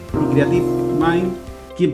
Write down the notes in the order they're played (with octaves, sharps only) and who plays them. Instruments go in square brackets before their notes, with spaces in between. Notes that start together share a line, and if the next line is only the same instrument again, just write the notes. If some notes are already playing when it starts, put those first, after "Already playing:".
[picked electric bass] C3 D#3 [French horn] F4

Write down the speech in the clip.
y Creative Mind, quien